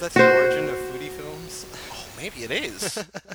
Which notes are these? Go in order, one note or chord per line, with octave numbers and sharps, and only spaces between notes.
F#4 C5